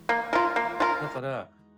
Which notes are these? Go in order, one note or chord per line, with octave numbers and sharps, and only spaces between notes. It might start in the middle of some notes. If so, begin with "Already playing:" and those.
A#3
F4 A#4
A#3
F4 A#4